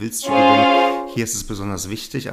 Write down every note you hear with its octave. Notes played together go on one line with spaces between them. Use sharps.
C#4 F4 G#4 C5 F5